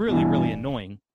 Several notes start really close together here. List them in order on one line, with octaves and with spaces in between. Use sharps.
B2 E3 G2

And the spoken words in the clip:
really, really annoying.